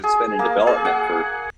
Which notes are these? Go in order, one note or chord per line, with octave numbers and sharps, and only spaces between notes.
G#4
A#3
G#4
F#5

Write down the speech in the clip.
it's been in development for